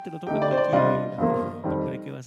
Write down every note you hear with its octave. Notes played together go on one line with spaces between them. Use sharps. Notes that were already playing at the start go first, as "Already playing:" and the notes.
Already playing: G5
D3 A3 D#4 G4 G5
D5
C5
D5
C3 G3 D4 F4 D#5
G2 F3 A#3
F2 D#3 G3